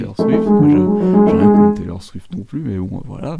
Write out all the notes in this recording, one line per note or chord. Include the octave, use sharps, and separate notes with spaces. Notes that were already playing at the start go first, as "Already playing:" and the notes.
A3
A3
G#3
D3
F#3
G#3
F#3
G#3
A3
G#3
G#3